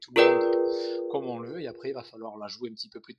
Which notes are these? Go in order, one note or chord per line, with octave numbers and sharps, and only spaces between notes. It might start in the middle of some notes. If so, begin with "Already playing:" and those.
F4 G#4 A#4 B4 D5 G5